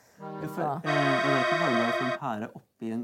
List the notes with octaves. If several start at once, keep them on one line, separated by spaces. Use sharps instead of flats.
D#3 G3
F4 D#5 E5 C#6 D#6 G6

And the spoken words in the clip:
Ja, for, eh, ja, det er ikke bare bare å få en pære oppi en